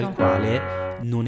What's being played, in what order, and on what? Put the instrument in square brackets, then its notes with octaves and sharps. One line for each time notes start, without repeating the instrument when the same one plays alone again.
[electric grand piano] F#2 C#4 F#4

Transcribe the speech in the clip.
il quale non